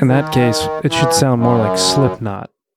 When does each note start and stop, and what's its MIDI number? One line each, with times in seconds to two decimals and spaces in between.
0.07 0.79 51
0.89 1.19 52
1.37 2.13 42